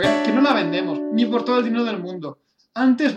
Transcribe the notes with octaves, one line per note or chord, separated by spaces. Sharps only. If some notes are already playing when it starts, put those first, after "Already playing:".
D4 F#4 C#5 D5 E5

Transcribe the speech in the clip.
que, que no la vendemos, ni por todo el dinero del mundo. Antes